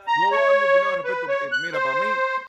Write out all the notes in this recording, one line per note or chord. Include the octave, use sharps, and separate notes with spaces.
A#5
C#5
B4
C#5
F#6
C5